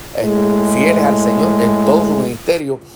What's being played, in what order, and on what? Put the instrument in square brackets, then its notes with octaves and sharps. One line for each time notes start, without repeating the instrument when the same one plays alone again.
[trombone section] A2 G#3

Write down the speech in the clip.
eh, fieles al Señor en todo su ministerio,